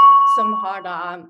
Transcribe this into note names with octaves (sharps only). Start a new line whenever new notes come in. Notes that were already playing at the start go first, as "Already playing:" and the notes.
Already playing: C#6